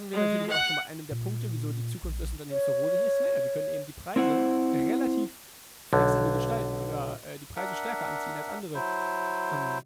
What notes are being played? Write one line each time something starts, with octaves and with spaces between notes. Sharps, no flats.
G#3
F#5
A#2
A#1
C#5
C4 E4 C5 F#5
B1 D3
D4 A#4 E5 F#5
F#3 E4 C5